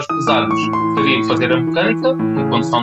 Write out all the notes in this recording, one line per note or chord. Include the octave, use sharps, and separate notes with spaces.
E3 D#6
A2 D6
E3
C#6
A2
C6
E3
A2 C#6
A2
E3
E3
E3
E3
E3
A2
C#3
E3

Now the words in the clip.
os pesados, teria que fazer a mecânica e a condução